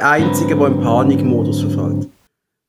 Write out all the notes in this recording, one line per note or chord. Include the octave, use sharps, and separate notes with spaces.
G#2 D3 F#3 C4 A#4 B4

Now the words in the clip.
einzigen, der im Panikmodus verfällt.